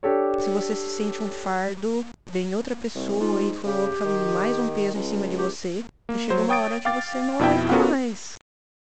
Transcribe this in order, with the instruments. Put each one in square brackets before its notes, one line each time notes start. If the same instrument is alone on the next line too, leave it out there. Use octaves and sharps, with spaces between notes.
[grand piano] D4 G4 A4 C#5
[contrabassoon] C2
[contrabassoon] G#2 [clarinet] F4
[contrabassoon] C#3 [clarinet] G4
[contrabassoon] D#3
C#2
[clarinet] G4
[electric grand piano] A#3
F#3 C5
C#5 G5 D#6 A6 D7
F5 G5 D6 A6
F2 B2 E4 E5 G5
B3 C#4 F4 F#4 A4 A#4